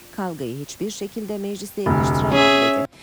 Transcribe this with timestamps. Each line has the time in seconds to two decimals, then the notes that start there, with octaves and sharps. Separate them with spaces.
1.86 F1 D2
2.32 C#4 G#4 E5